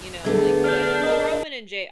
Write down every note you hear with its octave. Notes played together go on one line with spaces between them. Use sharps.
D3 A3 B3 G#4
D4 F6 G6
A#4 D#5